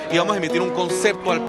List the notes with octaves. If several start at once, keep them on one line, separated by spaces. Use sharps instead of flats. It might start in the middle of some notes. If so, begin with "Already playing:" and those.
Already playing: D#4
E3
B3
F#3
A#3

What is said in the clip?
y vamos a emitir un concepto al